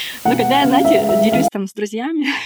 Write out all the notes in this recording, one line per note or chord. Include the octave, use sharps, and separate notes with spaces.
B2 F#5
C#3 F5
E5
G#3
E5
E3 F5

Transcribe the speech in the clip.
Но когда я, знаете, делюсь там с друзьями,